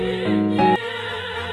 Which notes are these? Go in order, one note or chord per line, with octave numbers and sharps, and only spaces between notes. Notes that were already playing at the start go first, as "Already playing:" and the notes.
Already playing: F#3
G#2
F#3 G#5